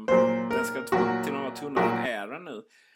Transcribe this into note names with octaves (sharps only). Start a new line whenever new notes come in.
A#2 F#3 A#3 C5
A#4
A#2 F#3 A#3 F#4
A#2 F#3 A#3 F#4